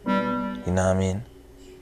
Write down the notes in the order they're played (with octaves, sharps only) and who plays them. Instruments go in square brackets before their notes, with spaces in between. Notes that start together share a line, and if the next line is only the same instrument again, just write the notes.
[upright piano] B2 B3 [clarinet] G3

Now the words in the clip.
You know what I mean?